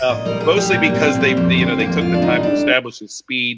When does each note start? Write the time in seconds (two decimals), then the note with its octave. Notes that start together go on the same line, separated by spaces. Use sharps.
0.09 A#2 D#5
0.25 G3 A#4
0.40 A#2 G#4
0.56 G3 G4
0.73 A#2 A#3
0.90 G3 C4
1.05 A#2
1.15 C4
1.21 G3
1.37 F2 A#3
1.52 D3
1.58 C4
1.69 G3
1.80 A#3
1.85 F2
2.01 F2 F4
2.14 D3 D4
2.22 D#4
2.33 G3
2.43 D4